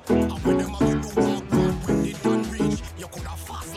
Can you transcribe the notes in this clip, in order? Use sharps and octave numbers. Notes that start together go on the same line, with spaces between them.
B2 G#3 B3 E4
B2 F#3 C#4 G#4
D2 D3 A3
B2 G#3 C#4 F#4 A4
D2 D3 F#3
C#3 E3 G#3
B2 A3 E4
D3 G#3